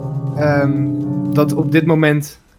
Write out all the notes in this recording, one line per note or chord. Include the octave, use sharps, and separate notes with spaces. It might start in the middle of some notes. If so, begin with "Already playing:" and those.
Already playing: C#2 C3 D#3 G3
G1 G2 E3 G#3 C4
C#3 F#3 A#3 D4